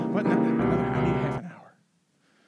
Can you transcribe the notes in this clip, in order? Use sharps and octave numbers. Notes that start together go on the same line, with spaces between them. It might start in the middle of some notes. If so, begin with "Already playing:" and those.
Already playing: C#3 E3 G3 A#3 D#4
C#3 E3 G3 A#3 D#4
C#2 B2 G3
C#2 B2 G3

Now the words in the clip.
What, another, I need a half an hour.